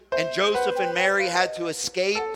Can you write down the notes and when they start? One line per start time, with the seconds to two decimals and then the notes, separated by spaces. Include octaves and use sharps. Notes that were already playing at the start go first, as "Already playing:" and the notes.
0.12 C5 E5
0.54 B4 F#5
0.76 G5
0.98 G5
1.18 F5
1.40 D#5
2.15 A4 F#5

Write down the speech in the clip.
and Joseph and Mary had to escape